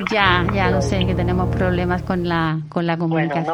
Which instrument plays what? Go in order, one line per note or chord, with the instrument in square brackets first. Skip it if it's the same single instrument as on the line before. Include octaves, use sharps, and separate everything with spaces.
[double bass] A#1 D#2